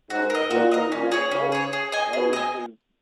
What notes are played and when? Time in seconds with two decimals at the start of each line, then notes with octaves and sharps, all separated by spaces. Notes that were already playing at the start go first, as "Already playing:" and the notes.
0.10 G#2 F#4
0.30 A#4 D#5
0.50 A#2 F#4
0.71 A#4 D#5
0.91 A#2 C#4
1.12 G#4 C#5
1.31 C#3 C#4
1.52 G#4 C#5
1.73 G#4
1.92 D#5 G#5
2.13 B2 G#4
2.33 D#5 G#5